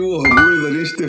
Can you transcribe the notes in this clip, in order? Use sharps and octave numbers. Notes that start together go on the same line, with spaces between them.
C7
D6
F#6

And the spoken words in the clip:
o orgulho da gente ter